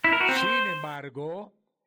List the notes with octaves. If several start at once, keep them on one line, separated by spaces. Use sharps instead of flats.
E4
A#4
F#4
C4
C5